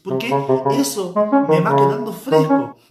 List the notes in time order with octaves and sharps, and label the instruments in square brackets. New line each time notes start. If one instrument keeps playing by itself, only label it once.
[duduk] C3
C#3
C3
C#3
G#3
C#4
D#3
C#3
D#3
C#4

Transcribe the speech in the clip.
porque eso me va quedando fresco.